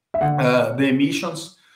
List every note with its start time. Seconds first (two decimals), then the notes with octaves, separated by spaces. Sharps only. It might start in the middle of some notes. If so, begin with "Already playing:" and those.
0.14 E5
0.21 D3 F#5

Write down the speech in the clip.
uh, the emissions